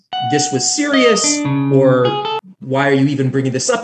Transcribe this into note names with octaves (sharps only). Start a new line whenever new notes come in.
F#5
D#5
D4
C#3
G#4
A4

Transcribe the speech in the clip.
this was serious or why are you even bringing this up?